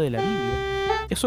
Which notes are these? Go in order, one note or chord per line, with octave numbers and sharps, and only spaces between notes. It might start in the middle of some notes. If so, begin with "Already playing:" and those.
G4
A4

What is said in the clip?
de la Biblia. Eso